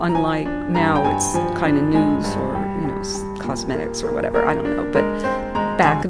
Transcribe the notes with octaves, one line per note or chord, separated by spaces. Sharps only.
A#5
F3 G#5
D4
G2 A#5
G5
G2 G#5
F3 G#5
D4
G#3 G#5
G2
G3 G5
G3
G3
A#2
A#3
A#3
A#3 A#4
D4
G#3 A#4
C4 C5
G#3 A#5
D3 G#5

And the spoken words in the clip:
unlike now it's kind of news or, you know, cosmetics or whatever, I don't know. But back